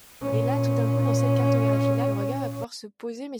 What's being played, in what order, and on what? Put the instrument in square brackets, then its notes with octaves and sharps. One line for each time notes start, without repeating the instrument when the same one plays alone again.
[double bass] A#2 C#4